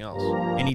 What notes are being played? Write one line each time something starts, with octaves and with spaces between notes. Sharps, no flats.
G2 F3 A#3 A#5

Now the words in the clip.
else. and he